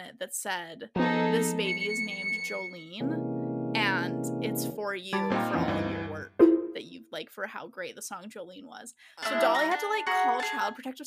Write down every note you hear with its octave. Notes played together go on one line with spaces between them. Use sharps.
F3 B3 D#4 G#4 A4
C#7
C3 E3 G#3 A#3 C#4
G3 A5 B5 D6 G#6 A6
A#2 C4 D#4 F4 G5
F2 E3 C#4
D2 G2 E3
E4 F4 G#4 A#4 C5
D4 E4
A#5
D4
F#4 G#4 F#5 A#5
G#4 A5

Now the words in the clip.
it that said, This baby is named Jolene, and it's for you for all of your work that you've like for how great the song Jolene was. So Dolly Uh, had to like call Child Protective